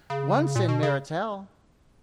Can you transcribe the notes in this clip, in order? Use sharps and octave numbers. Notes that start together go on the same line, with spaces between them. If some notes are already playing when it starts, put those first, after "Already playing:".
C#3
A#2
B2
C#3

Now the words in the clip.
One sin merits hell.